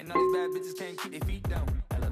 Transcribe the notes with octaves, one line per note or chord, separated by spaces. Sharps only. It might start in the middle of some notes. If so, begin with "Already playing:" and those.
F#4